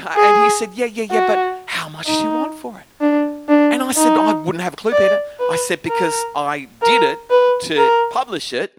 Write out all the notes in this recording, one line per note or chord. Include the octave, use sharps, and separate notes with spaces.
G#4
F#4
D#4
D4
D4
D#4
D5
B4
A#4
A#4
B4
A#4